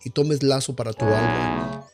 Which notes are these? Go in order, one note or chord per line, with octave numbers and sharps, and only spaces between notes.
B1 E2 C#4 D4 C#5 G#5
C#3 F#3 A3